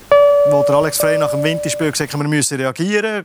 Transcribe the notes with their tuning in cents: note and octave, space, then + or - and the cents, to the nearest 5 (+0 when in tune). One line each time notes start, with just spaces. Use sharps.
D5 -35
D5 +5